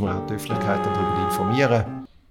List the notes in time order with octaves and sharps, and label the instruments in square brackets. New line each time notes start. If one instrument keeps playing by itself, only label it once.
[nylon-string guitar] D3 A#3 G4
[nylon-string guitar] G2 F3 F#3 [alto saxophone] G#4
[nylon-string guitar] F#5 G5
C3